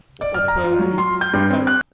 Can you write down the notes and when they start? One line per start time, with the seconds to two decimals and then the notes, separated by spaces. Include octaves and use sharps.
0.21 D5
0.34 F6
0.48 A#5
0.64 F4
0.79 F#3
0.98 C6
1.21 G6
1.33 G2
1.50 C4
1.67 F#6